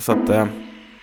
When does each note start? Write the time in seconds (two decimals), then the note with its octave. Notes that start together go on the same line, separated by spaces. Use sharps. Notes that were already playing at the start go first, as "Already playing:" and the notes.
0.11 A3 B3 C4 D#4 E4